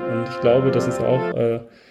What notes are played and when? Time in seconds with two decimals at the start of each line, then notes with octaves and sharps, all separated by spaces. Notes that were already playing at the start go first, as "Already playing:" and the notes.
Already playing: C4 F4
0.37 F2 C3 G3
0.99 F3 A3 F4 A4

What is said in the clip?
Und ich glaube, das ist auch, äh,